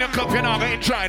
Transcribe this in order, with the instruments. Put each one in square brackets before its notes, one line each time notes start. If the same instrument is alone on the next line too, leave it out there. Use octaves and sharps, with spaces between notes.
[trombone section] A#2 D3 [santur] B5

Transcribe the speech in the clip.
your cup, you're not gonna enjoy